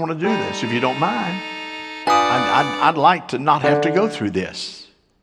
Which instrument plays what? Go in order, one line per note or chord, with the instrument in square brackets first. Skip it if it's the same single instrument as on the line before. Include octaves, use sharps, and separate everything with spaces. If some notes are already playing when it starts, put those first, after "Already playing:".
[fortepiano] G3 [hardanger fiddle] D#4 A4
[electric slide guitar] D4 B4 [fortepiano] F4 [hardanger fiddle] D5 F#5 [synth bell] G#5 D#6
[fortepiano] D3